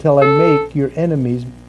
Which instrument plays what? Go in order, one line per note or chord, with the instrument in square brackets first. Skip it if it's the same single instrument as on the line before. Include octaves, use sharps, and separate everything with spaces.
[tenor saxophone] A4